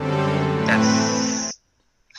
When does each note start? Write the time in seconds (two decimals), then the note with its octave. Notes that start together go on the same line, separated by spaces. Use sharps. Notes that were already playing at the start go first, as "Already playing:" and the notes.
Already playing: F#2 D3 G3 C4 A4
0.48 A2 E3 A3 C4 B4